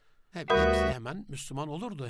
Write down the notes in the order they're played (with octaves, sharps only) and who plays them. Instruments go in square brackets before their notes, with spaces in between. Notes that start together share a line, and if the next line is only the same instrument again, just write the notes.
[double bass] D2 G3 [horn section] B3 F#4 [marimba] A#4 B5 D#6 [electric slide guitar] E5